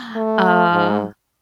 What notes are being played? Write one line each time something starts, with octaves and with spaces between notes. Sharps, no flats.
A3
G#2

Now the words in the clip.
A